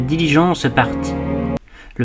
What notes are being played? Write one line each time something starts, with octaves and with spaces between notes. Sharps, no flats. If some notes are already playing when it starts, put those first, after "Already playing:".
Already playing: C#2 C3 F3
D#2 C#3 F3 A#3 C#4